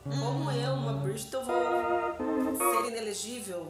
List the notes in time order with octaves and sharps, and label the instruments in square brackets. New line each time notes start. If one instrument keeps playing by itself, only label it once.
[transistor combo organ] C#3
F4 A#4 D#5 F5
C4 D#4 A4
F4 A#4 C#5 C#6 D#6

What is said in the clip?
Como eu, uma Bridgerton, vou ser inelegível?